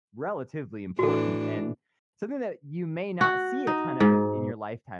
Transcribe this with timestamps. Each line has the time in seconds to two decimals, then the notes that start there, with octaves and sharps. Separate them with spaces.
0.99 A2 E3 D4 F#4 A4
3.21 F#4
3.67 D#4
4.00 G#2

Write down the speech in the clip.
relatively important and something that you may not see a ton of in your lifetime.